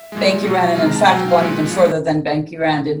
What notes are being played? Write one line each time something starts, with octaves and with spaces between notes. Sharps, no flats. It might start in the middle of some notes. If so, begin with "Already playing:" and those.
Already playing: E5
A#2 F3 G#3
B2 F#3
C3 D#3 G#3 F5
A#5
A5
B2 F#3 G#5
G5
F5
A#2 F3 G#3 B4
A#2 F3 G#3